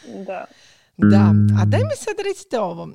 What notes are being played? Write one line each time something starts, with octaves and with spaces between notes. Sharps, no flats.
G#2